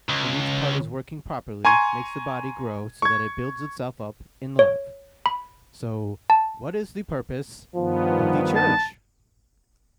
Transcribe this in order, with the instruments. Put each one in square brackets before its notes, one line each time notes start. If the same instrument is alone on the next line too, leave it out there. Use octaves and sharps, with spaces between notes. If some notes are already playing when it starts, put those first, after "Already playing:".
[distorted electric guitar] C#2
[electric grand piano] G#5 A#5 C6 C#6 G#6 D#7
C#6 G#6
[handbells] C#5
B5
A5
[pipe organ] G2 D#3 B3 [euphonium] F3
[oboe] A5